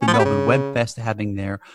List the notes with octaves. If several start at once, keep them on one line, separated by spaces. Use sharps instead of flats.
C#4
F3
B3
G4
C#3